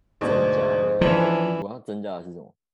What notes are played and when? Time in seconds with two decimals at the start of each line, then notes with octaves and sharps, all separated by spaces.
0.21 D2 G#2 B2 D4
1.01 E3 F3 C#4 D4 A4